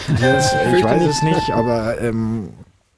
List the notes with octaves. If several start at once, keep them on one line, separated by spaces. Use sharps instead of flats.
C5 G5
G#5
A5